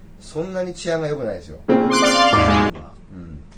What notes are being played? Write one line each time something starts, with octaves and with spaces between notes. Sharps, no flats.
A#2 C#3 C4
C6 D6 F#6
D5 F5 C6
D#2 G#2 D6
B2 G#3